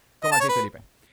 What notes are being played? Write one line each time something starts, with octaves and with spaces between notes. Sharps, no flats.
D#5
A5
C#5
B4